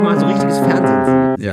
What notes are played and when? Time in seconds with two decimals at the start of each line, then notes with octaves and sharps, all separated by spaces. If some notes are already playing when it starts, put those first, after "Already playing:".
Already playing: G3 G#3 G#4
0.17 C#3
0.40 C#3
0.62 C3
0.84 C3
1.07 C3